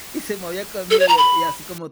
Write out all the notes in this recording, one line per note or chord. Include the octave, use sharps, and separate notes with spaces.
A4
C#5
A#5
B5